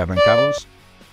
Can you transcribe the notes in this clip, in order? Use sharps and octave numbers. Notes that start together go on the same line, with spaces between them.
D5